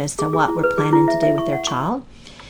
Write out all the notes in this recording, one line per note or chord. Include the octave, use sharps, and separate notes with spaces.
G#4
G#4
E4
B4
G#4
E4
E5
E5
C#6
F#5
C#6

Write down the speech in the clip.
as to what we're planning to do with their child.